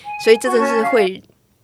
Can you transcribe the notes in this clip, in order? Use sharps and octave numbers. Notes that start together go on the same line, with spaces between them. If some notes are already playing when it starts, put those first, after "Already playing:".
G#5
F#4 C#6
C#4 A5 C#6
F5